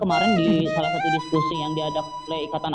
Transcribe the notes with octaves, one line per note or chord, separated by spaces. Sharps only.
F5
D#5
D#5
F5
G5
B5
C6
B5